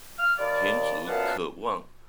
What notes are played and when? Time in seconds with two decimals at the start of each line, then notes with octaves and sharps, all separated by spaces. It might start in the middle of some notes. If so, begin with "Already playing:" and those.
0.19 F6
0.38 D#2 D5
1.08 F#2 A#2 B3 F5 F#5 A5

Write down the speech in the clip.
天主渴望